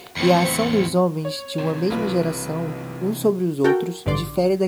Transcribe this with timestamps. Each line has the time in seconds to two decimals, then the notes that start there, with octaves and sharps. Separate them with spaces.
0.17 E2 A2 C4 C#7
1.25 C#5
1.59 C3 E3
1.90 B1 F4 B4
3.64 F#4 A4 A#4 G5
4.06 A1 G2 D3 D5 C6 D6